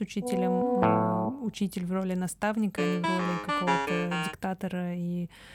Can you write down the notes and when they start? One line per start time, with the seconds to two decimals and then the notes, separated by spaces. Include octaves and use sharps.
0.24 B3
0.82 A2
2.78 D3
3.04 E4
3.19 G#2
3.48 D4
3.67 C#3
3.87 D3
4.11 D#3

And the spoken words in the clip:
учителем, э, учитель в роли наставника, а не в роли какого-то диктатора и